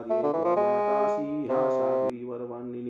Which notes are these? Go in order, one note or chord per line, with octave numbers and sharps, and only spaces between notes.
A3
D3
E3
F3
G#3
C3